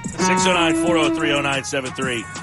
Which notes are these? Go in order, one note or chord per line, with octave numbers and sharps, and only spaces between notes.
F#3
E4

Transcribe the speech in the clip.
609 403 0973.